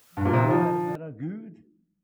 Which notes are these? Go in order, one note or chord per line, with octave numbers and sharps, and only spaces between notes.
G2
A#2
C3
D#3
F3